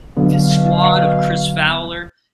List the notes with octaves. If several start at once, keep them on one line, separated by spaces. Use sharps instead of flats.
B2 D3 F#3 B3 F5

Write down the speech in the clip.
The squad of Chris Fowler